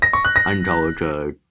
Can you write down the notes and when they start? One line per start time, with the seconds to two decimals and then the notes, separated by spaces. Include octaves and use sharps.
0.02 A#6
0.13 C#6
0.25 F#6
0.36 A#6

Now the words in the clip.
按照这